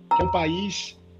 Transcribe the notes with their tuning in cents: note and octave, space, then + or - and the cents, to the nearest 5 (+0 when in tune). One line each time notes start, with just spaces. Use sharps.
A#5 +0 E6 +0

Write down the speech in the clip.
que é um país